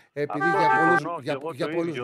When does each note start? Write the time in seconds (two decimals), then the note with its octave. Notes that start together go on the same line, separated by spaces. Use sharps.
0.40 G4
0.54 A4
0.68 G4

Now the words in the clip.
Επειδή Αυτό για πολλού συμφωνώ και για, εγώ για το πολλούς ίδιο.